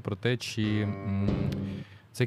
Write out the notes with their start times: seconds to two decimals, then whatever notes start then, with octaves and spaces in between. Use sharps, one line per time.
0.63 G2
1.28 G2 C#3 F3 G3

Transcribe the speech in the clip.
про те, чи це